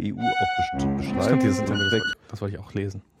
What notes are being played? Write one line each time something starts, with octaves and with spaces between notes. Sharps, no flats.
F#5
C#2
C4
F#6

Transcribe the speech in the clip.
EU auch beschreibt. Stimmt, dieses Interview, das, das wollte ich auch lesen.